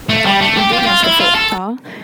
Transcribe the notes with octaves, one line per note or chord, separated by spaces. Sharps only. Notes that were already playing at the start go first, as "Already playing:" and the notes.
A3
G3
A3
G4
F4
G4
F4
E4
F4
A4